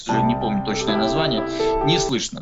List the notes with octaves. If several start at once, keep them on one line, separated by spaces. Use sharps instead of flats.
C2 C3 G3 A5
G5
A4
G4
E4
G4
E4
A4
G4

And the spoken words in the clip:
сожалению, не помню точное название, не слышно.